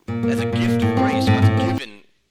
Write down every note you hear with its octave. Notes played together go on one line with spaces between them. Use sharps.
A#2
A#3
A#2
A#2
A#3
A2
C4
C4
A2
A2
C4